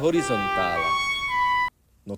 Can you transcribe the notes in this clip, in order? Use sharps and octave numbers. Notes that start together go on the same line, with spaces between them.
G4
C#6
B5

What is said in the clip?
horizontála? No